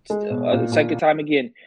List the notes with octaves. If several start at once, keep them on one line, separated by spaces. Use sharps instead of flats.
G#3
B2
A#2
A#2